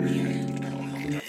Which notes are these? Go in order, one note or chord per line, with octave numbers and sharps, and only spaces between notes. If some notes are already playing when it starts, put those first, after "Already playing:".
Already playing: C#3 F#3 A3 C4 F4
D3